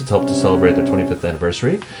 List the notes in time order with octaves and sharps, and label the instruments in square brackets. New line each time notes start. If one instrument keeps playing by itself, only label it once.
[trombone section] G2 C3 C#4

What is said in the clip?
It's helped to celebrate their 25th anniversary.